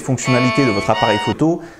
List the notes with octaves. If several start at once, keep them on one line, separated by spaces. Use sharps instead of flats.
A3 C#7
F#5 A#5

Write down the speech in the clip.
fonctionnalités de votre appareil photo,